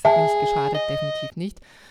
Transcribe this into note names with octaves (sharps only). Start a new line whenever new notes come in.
G#4 E5 A5
D#5